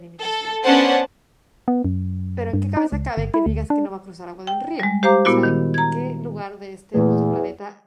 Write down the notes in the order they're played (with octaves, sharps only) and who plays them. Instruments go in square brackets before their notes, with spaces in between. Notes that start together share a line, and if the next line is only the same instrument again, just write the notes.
[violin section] A4
B3 C#4 D4 C5 F#5 A5
[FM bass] B3
F#2
G2
D#4
C#2
G1
E4
D2
D4
[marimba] G5
G3 G#3
G4 C5 F5 A#5 D6
A#2 B3 E4 F#4
D#3
A#5 G#6
[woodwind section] E2 [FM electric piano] A#2 E3 A3